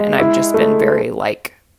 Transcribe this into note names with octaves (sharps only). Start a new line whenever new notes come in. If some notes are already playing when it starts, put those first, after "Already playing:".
Already playing: G#3
E4
A3